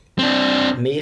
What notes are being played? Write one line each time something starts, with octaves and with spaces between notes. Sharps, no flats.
C4 D4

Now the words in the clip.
mehr